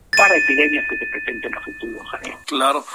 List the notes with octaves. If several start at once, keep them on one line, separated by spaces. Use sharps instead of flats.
A6 D#7